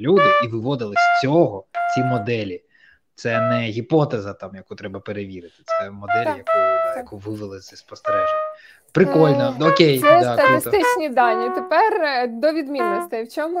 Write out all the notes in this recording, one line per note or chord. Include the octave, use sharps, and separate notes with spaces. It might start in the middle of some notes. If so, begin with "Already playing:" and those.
D5
F5
F5
E5
E5
F5
E5
D#5
C#5
D5
C5
B4
F#4
F4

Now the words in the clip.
люди, і виводили з цього ці моделі. Це не гіпотеза, там яку треба перевірити. Це модель, так, яку да, яку вивели зі спостережень. Прикольно, е, окей, це да, статистичні круто. дані. Тепер е, до відмінностей. В чому